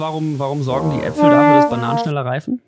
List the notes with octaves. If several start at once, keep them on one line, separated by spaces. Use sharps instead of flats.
D#2
D4
A#3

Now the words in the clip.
Warum, warum sorgen die Äpfel dafür, dass Bananen schneller reifen?